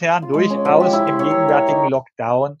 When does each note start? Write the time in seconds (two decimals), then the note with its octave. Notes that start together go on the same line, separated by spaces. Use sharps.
0.22 F4
0.34 G#3
0.50 C#4
0.65 F3
0.80 G4
0.93 E4
1.07 C5
1.19 C#5
1.31 A#4
1.48 C#5
1.68 D#4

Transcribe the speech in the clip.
Herren, durchaus im gegenwärtigen Lockdown